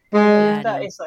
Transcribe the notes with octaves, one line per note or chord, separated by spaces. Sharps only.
G#3